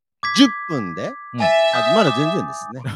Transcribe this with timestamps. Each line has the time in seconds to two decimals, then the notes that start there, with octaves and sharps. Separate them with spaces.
0.23 D6 G#6 B6
1.40 E5 G#5 A6
1.73 D#6 G6
2.08 D6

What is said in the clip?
10分で、うんあ、まだ全然ですね。